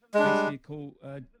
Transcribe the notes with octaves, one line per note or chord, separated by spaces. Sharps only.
G3 G#3 D4